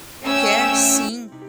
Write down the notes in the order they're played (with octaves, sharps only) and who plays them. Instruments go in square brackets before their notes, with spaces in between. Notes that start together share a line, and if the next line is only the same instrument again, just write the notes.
[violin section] A3 C#4 G5 E6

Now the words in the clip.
Quer, sim,